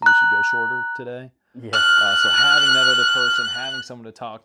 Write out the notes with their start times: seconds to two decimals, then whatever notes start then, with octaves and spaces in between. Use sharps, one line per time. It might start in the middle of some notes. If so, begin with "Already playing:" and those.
0.02 A#5 F#6
1.73 F6 F#6